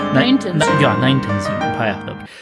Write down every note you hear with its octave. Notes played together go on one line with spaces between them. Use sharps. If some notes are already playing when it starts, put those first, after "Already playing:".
Already playing: G2 D3 G#3 C4 D5
A#4
G2 D#3 A#3 C5
D5
D#5
G#2 D#3 A#3 G5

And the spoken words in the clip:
Na, na intenzivnu. Ja, na intenzivnu, pa ja, dobro.